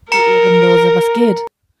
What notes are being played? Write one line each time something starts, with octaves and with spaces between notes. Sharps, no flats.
A#4 A#5 C#7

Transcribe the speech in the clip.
Du Ehrenlose, was geht?